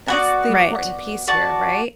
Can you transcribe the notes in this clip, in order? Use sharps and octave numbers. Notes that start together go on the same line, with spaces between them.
B3 F#4 D5
F#4 D5 A5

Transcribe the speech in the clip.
That's the Right. important piece here, right?